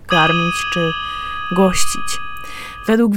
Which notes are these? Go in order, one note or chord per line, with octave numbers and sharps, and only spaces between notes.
D6 D#6 G#6 D#7 F#7 G7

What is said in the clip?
karmić czy gościć. Według